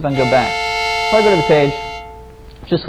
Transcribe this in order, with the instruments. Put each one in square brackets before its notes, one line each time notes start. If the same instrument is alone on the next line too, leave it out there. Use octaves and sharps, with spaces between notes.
[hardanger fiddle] A4 F5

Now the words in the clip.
if I can go back. Before I go to the page, just